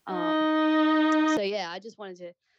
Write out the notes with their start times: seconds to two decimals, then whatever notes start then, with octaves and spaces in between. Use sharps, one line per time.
0.12 D#4